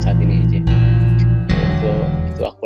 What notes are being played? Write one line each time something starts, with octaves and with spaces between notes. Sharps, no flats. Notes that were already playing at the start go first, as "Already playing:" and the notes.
Already playing: A#1 A#2 E3
A#1 A#2
E1 E2 D3 F#3